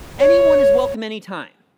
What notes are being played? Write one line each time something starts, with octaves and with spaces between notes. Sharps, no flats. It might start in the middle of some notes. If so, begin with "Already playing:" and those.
C#5